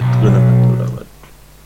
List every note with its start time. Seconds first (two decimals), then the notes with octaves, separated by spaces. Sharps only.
0.01 B1